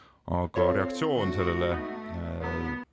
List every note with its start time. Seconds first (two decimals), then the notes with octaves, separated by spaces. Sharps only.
0.56 C4 F4 A4 C#5
1.16 D3 A3 F#4
1.71 A3 B3 D#4
2.40 A#2 F#3 B3